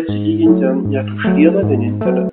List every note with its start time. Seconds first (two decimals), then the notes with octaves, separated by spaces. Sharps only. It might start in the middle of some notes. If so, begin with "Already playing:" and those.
0.09 G#2
0.46 F#3 A3
0.85 G#2
1.24 F#3 A3
1.63 G#2
2.01 F#3 A3